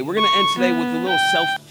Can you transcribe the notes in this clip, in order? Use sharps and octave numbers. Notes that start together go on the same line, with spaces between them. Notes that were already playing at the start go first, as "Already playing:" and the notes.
C#6
B3
G5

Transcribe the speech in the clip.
We're going to end today with a little self